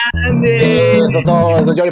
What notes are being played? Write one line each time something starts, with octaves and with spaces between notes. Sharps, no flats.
E2
C#3 F3 A#3
C3
E3 G#3 B3
A#2
F#3 A3
C3
D#3 F#3 A3
G#2
E3 G3 A#3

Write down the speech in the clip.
¡Grande! Eso, todo eso, Johnny.